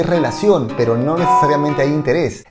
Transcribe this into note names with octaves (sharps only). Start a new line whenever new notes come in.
F3 D#4 G5
D3 G3 C#4
C#3 F#3 F#4 B4 F5 F#5
F3 F#4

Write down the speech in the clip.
es relación, pero no necesariamente hay interés.